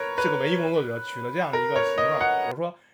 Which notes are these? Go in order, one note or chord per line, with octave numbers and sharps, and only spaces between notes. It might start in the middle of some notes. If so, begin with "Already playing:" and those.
Already playing: A#4 B4 C#5
B4
A#4
C#5
D#5
F#5